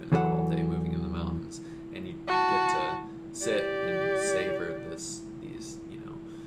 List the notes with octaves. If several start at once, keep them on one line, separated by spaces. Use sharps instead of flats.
E2 E3 F#3 A4 C5 F#5
F#4 A5
G4 D5